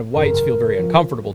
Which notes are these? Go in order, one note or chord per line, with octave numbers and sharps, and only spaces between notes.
G#1 F#2 C#3 A#4
F3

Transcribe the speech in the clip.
of whites feel very uncomfortable